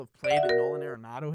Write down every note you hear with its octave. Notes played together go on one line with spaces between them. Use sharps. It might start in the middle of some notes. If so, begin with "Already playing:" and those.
D5
F#5
E5
F#4
A#4